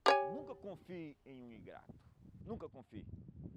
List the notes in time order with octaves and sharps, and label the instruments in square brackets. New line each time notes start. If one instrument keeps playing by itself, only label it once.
[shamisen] G4 C#5 G#5